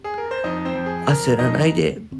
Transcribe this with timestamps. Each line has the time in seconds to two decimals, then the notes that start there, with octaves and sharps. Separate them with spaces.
0.04 G#4
0.18 A#4
0.31 C5
0.44 F2 D#4 D#5
0.65 C4 C5
0.75 F2
0.86 G#4
1.07 F2 A#4
1.39 F2 D#4 D#5